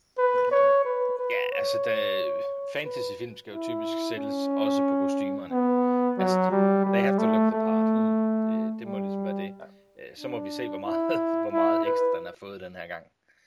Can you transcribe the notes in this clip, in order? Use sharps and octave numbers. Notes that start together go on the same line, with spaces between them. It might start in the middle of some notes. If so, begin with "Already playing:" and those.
B4
C#5
B4
B4
C#5
B4
E4
C#4
B3
F#3
G3
G3
A3
A3
G3
D4
E4
E4
B4